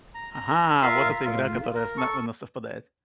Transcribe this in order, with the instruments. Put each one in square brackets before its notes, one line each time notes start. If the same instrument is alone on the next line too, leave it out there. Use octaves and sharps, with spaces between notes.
[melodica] A#5
A#5
F4 A#4 E5 F5
F4
A#4
A4 C#6